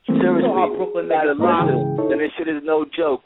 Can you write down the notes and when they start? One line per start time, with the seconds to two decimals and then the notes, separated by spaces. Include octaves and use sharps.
0.09 E3 G3 A3 A#3 C4
0.50 G#4
1.38 G#2 A#3 D#5 A#5
1.58 G#2 C#3 E3 G#4 G5
1.98 D#4 E4 A4 C#5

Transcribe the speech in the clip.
Seriously, You know Brooklyn nigga, listen, and this shit is no joke.